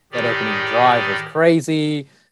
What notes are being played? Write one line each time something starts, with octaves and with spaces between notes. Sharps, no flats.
A2 D#3 G4 G#4 D5